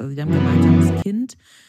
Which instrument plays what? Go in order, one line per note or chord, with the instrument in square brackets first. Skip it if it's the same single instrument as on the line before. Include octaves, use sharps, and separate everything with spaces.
[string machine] F#2 E3 B3